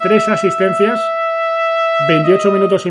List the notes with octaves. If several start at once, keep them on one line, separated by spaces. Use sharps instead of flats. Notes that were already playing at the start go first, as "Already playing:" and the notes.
Already playing: E5
E5
D#5